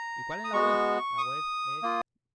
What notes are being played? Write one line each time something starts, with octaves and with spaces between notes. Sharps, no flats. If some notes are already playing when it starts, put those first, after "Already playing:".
Already playing: A#5
D#6
G#3 B3 F#4 C#6
D#6
A#3 F4